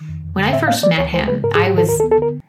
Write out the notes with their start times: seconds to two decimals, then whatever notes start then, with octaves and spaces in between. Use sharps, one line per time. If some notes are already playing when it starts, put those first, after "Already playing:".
Already playing: D#3
0.09 F2
0.23 F2
0.38 D3
0.53 A2 E5
0.68 A#3 F5
0.83 E3 D5
0.98 D2 C#5
1.13 G#3 C5
1.28 C#3 B4
1.43 G#2 A#4
1.55 G#4
1.58 G#2
1.67 G4
1.73 D#3 A4
1.89 D2 A#4
2.00 A4
2.04 B3
2.12 A4
2.18 D3 A#4